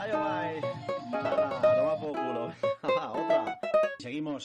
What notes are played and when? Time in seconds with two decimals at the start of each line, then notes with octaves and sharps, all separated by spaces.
0.13 D#4 A4
0.63 C#5
0.89 C#5
1.13 C#4 G#4 D#5
1.25 E5
1.32 C#5
1.37 D#5
1.51 C#5
1.63 D#5
2.14 E4 G#4
2.63 C#5
2.88 C5
3.14 E4 A4
3.30 E5
3.47 F#5
3.63 E5
3.74 D#5
3.83 C#5